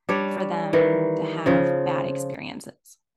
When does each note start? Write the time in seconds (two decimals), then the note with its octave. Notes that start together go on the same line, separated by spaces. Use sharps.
0.09 G3 D4 C#5
0.73 D#3 E3
1.46 C#3 F3